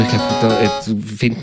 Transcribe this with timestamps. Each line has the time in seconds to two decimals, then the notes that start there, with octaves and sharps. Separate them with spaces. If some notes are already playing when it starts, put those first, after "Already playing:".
Already playing: B2
0.09 B4
0.19 C#4
0.29 G#4
0.50 C#4 F#4
0.65 G#4